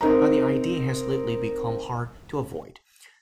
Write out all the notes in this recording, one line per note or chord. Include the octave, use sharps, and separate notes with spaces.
C4 D#4 A#4 A#5